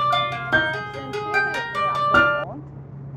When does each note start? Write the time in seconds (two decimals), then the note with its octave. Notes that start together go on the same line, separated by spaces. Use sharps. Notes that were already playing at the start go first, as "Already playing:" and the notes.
Already playing: D5
0.12 F4
0.32 A#3
0.52 D#4 G6
0.73 G#4
0.94 G#4
1.13 G#4
1.34 G5
1.54 A#4
1.75 D5
1.95 D5
2.14 D4 F6